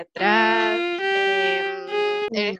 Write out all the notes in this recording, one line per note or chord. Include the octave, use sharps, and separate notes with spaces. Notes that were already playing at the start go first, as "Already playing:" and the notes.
F4
G4
G#4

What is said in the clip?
atrás? Em, ¿Eres